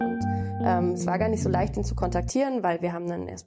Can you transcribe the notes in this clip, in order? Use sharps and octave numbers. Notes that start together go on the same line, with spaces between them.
A#3 G5
G2
G2
A#3
F3
F3
F2
C#3
A#1
A#1
A#2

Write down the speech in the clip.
Und ähm, es war gar nicht so leicht, ihn zu kontaktieren, weil wir haben dann erst